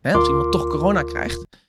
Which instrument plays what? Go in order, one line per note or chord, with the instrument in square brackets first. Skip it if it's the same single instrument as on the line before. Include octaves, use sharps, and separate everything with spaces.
[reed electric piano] D2 F4 A#4 C6 D6